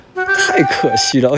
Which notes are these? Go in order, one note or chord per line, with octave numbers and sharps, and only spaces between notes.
F#4
G4
G4
F#5
G5
G5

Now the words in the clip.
太可惜了。